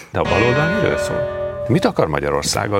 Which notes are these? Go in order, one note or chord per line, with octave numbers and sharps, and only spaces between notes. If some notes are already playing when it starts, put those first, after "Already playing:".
E1 B1 F#2 F#3 G#3 D5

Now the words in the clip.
de a baloldal miről szól? Mit akar Magyarországgal?